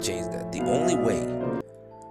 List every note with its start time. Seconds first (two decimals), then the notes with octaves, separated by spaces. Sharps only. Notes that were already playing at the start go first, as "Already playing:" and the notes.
Already playing: A2 F3 A3 E5
0.58 C2 B2 F#3 B3 F5
0.72 E5
0.79 D#5
0.85 E5
0.99 D5
1.41 C#3 F3 A#3 C5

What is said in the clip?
change that. The only way,